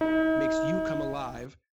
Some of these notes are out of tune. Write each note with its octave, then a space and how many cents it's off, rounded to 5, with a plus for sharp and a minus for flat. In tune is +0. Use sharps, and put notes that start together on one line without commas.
D#4 +40